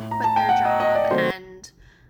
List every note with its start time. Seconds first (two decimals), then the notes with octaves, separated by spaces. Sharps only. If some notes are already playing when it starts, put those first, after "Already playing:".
Already playing: A2 A3
0.11 A#5
0.24 A5
0.36 G5
0.49 F#5
0.65 D#5
0.80 D#5
0.95 D5
1.10 C3 D#3 F#3 A3 C5